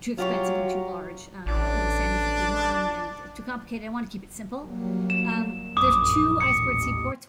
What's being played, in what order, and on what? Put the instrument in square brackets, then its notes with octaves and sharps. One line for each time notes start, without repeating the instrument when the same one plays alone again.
[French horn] F#3 [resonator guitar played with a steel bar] F4 G4 C#5
[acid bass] A1 [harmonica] D4
[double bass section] F#3 G3 A#3
[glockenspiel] E7
[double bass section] A#1 F#2 [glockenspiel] D6 D#6
[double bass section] A1 D#2 [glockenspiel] C#7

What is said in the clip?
too expensive and too large um, with a SAMD51 and too complicated. I want to keep it simple. Um, there's two I squared C ports.